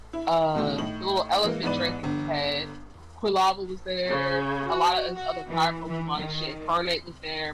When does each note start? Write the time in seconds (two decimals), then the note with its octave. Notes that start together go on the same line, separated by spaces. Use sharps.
0.13 E4
0.55 B2 D#3 A3
0.78 A2 D#4 F#7
1.44 E3 G#3 A#3
1.63 G#2 E3 B3 B4 D5 D#7
2.03 G1 D3
4.07 C#3
4.69 F#4
5.16 F#4
5.49 E3
5.88 E3
6.17 D#3